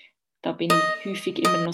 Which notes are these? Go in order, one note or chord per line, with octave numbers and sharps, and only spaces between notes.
D#5
D#5